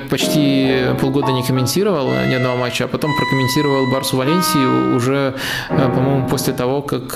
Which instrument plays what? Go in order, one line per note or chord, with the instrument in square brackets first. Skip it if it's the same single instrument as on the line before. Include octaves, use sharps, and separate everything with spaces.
[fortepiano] F3 G3 A3 C4 D#4
C#2 C#3 A3 C#5
E4
E5 A5 A#5 C#6
C#4 E6
[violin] E5 F5
[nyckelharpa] B5
D#4
[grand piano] F2 B2 D#3 C#4 D#4